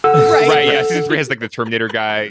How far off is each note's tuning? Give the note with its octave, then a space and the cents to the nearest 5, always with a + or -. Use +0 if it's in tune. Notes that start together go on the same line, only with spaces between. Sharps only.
A4 +0 F#5 +0 E6 +5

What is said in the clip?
Right. Right? Yeah. Season three has like the Terminator guy.